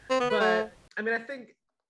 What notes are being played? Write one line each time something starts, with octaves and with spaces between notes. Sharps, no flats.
C4
B3
B4
A3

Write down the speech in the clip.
but I mean I think